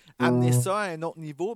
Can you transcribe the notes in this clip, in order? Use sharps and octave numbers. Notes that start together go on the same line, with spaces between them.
B2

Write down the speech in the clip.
amener ça à un autre niveau.